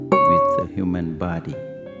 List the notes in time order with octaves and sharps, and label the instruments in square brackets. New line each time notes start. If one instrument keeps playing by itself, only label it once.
[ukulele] C#5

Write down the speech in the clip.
with the human body.